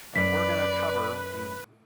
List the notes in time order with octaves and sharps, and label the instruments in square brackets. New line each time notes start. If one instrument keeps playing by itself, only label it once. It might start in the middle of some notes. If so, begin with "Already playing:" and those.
[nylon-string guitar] F#2 [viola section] B4 [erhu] D5 [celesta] B6